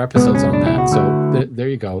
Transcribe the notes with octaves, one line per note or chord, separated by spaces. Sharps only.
C#2 B2 G#3 B3
C#4
D4
E4
F#4
D3 A3 E4 B4